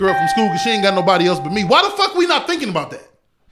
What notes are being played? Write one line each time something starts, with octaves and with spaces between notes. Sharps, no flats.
G5 A#6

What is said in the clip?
her up from school because she ain't got nobody else but me. Why the fuck we not thinking about that?